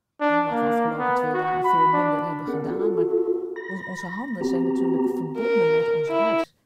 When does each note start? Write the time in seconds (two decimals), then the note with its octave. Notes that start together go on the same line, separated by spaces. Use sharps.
0.20 D4
0.51 A#3
0.99 B3
1.34 F#4
1.64 B5
1.93 D4
2.47 B3 C#4 G#4 A#4 F#5
2.70 F4 F#4 A4
3.56 B5 A#6
4.41 B3 C4 F#4 G4 A#5
5.37 A#4
6.09 E4